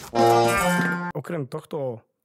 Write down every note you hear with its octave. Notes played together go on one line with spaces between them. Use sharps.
A#2 C4
A#3
G3
F3